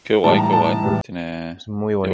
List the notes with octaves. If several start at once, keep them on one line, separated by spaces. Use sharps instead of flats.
A2 E3 G3 A5
A#5
A5
A2 E3 G3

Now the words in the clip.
Qué guay, qué guay. Tiene Es muy bonito.